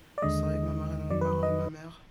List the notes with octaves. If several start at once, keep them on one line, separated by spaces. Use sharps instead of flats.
D5
D#2 D3 G#3 D#5
F2 D#3 F#3 D5
B4
D#5